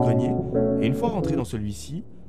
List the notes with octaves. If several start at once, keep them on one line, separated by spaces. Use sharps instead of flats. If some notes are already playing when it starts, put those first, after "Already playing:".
Already playing: B2 A3 C#4
B2 A3 C#4
C#3 E3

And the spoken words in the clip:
grenier, et une fois rentrée dans celui-ci,